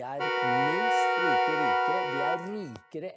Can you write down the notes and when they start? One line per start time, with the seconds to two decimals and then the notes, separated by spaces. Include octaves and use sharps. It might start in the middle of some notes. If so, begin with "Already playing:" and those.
0.20 F#4 A#4 B4 F#5 B5 F6